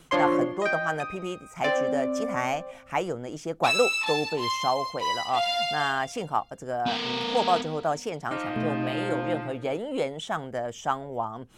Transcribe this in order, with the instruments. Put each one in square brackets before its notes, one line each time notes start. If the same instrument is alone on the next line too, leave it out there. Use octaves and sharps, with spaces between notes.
[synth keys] F3 D4 C#5 C6
D#5 G5
D#6
C4 D5
[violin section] E6
A5
C6
B5
F5
[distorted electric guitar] B3 A#4
[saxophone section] F3 [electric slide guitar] D#4 [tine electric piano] D6 F6
[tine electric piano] B2 [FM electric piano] A3